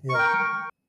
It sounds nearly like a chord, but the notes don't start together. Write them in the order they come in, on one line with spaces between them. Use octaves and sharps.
C#6 A#4 G5